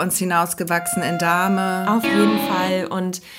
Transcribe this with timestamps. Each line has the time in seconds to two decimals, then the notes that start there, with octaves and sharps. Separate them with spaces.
0.78 F5
2.04 E2 C#4 D4 E4